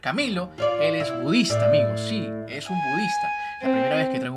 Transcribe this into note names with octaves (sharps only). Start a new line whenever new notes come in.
D#2
F4 C#5 D5
E4
A2 E4 D5
G#5
C4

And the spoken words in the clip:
Camilo, él es budista, amigos. Sí, es un budista. La primera vez que traigo